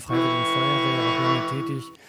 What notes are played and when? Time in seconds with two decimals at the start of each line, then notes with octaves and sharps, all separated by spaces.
0.09 E3 C#6